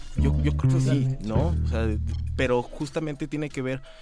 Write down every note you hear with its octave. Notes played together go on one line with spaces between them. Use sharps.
D2
C3
D#1